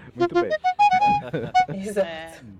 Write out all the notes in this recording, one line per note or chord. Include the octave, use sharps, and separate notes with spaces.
F4
F4
D#5
F#5
G#5
F#5
G#5
F#5